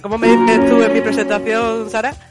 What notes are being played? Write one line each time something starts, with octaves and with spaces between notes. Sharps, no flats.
F#3 A#3 F4 A#4
C#4